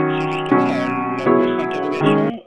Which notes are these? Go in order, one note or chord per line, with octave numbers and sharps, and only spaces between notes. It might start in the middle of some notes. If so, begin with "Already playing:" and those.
Already playing: D#3 F#3 C#4 F#4
B2 F#3 C#4
F#3 B3 E4 G#4 C#5
D#3 G#3 C#4